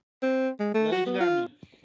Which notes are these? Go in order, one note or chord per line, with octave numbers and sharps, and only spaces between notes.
C4
G#3
A3
F#4
B3
F4